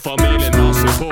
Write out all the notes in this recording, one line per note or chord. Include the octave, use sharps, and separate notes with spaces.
E4
B2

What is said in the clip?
familien maser på